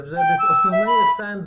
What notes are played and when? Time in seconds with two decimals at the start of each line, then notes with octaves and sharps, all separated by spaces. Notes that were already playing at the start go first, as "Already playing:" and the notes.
0.17 G5
0.39 E6
0.72 E5
0.87 B5